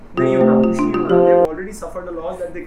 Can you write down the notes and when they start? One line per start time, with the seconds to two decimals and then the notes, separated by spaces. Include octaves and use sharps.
0.17 C3 F4
0.41 A3
0.64 F4
0.79 D4
0.94 F4
1.10 F3 G4